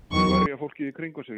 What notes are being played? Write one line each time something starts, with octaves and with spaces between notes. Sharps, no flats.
E2 D#3 F#3 C#6